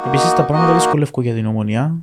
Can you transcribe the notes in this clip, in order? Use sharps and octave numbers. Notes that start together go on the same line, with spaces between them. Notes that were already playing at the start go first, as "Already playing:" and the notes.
Already playing: A#3 D#4 F#4
D#5
A#3 D#4 F#4 D#5